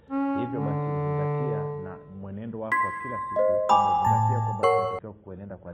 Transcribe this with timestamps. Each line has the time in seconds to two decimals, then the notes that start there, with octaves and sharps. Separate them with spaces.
0.10 C#4
0.54 D3
2.72 C6 G#6 B6
3.36 C5 D#5
3.69 G5 G#5 B5 D6 D#6
4.05 A2 A5
4.63 A#4 C#5 F#5 C#6